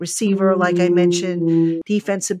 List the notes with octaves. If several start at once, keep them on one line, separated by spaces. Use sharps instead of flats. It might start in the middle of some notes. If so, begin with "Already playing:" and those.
G3
F3
E3